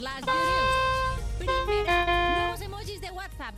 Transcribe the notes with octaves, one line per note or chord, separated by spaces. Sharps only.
C5
C5
G#4
F4
F4